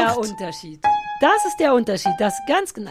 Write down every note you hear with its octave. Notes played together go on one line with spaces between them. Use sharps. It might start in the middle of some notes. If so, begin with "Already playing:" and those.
Already playing: A5
G#5
G5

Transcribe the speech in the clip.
der Unterschied. Das ist der Unterschied. Das ganz genau.